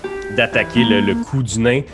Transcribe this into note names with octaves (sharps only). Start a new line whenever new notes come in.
G4
E3
A#3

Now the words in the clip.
d'attaquer le, le cou du nain.